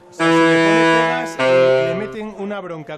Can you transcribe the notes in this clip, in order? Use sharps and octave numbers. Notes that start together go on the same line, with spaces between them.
E3
C3